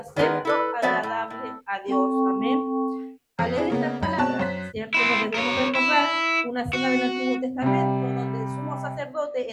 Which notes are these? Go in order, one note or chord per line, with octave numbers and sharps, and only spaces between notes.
D#3 G#3 B3 A#4
E4 A4 B4
F3 F#3 B3 C4 D5 E5
A2
A2
C4 A4 G5 C#6
F2
C4 D4 E4 G#4
C#3 A#3 B3
F#2 B5
B2 C4 C#5 A5 F#6
F#2 C5 B6
C4 E4
A#4 C#5
E4
F#4
C3 G3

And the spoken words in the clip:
acepto, agradable a Dios. Amén. Al leer estas palabras, ¿cierto? Nos debemos recordar una escena del Antiguo Testamento donde el sumo sacerdote